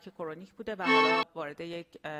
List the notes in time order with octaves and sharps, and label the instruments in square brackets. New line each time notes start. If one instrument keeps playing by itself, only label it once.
[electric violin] C4 A4 [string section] A5 C#6 E6